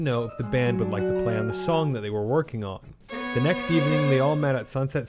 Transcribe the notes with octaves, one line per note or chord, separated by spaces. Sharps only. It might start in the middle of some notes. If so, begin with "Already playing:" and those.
D#5
E6
G#3
F#3
D4
F#4
A#5
F5
G#5
G6
B3 C#5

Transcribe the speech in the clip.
know if the band would like to play on the song that they were working on. The next evening, they all met at Sunset